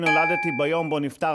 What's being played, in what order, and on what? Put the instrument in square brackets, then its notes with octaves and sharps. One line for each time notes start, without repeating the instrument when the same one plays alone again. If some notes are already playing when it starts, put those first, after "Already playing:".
[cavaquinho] G#5 [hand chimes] D7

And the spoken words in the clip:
נולדתי ביום בו נפטר